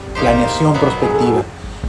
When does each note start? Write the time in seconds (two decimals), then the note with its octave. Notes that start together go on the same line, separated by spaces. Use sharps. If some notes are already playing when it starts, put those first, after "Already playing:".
Already playing: G3
0.15 A#3 D#4 G4 C5
0.74 B2 F#3 B3
1.02 G#4
1.14 A4
1.26 F#4 G#4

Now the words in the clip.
Planeación prospectiva.